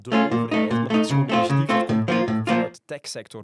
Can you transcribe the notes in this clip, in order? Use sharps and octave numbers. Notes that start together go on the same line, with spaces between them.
A3 C#4 F4
A#2
A3 D#4
A#2
A3 D#4
C#3
A3 C4 F4
C#3
A3 C4 F4
A2
F3 A#3 F4
A2
F3 A#3 F4